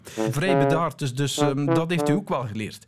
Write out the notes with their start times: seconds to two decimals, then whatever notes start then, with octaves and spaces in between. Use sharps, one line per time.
0.18 A2
0.47 C#3
1.38 D3
1.68 E3
1.98 D3